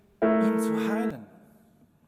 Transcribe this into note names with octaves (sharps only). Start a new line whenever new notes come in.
A3 E4 A#4